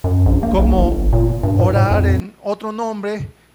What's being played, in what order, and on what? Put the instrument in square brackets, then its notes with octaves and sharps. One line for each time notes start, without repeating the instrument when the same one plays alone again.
[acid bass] F#2
A#1
A#3
B1
G1
A#2
G2
A2
A2
F2